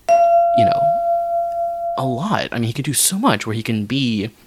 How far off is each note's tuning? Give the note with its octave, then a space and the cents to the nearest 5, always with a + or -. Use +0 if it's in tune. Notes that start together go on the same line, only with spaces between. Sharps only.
F5 -35